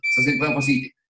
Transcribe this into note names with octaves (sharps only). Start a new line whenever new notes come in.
D7
D#7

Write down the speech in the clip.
Ça, c'est une première possibilité.